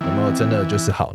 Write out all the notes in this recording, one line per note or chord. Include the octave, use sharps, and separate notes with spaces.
D#3 E3 C4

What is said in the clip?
有没有真的就是好？